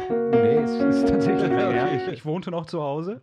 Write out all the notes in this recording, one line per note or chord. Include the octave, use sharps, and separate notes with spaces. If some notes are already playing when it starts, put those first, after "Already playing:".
Already playing: F#4
A#3
A#3
A#3
C#4
A#3
F#4
F#4
F#4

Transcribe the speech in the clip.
nee, es ist tatsächlich lange her. Okay. Ich, ich wohnte noch zu Hause.